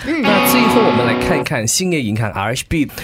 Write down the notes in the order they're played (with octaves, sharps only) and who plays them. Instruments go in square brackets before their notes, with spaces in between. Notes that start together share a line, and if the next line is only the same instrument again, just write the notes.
[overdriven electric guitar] B2 C#4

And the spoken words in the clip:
嗯，那最后我们来看一看兴业银行 RHB，